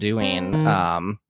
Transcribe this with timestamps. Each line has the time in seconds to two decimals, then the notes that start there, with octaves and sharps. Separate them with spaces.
0.21 C4
0.53 D#3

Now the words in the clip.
doing um,